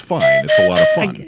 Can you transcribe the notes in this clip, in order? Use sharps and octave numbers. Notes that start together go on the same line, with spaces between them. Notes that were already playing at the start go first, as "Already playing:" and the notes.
E5
D#5
D#5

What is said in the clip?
fine. It's a lot of fun.